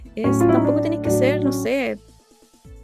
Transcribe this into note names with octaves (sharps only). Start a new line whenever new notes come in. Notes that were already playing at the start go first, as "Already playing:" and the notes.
A2 F#3 C#4
F4
E4
D#4
D4
A2 F#3 D4
C#4